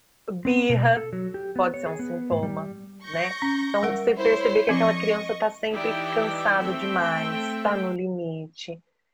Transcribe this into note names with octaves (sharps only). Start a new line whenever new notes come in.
C4
B2
A4
F#3
G4
B3
C#5
G#4
B3
A2
G3
C#6 G6 A#6
C#4
G3 A#4 F#5
E4 C5 C#5
F3 C4 D#5 C#6
E3 D#4 E4 G4 D5 G5
A3 C4 A4 E5 G5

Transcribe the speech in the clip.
birra, pode ser um sintoma, né? Então, você perceber que aquela criança está sempre cansada demais, está no limite.